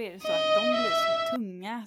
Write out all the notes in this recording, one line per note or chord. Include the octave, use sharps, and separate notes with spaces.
D#5
E5